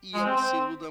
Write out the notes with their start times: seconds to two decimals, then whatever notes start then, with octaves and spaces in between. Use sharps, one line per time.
0.14 G#3
0.25 C4
0.37 C4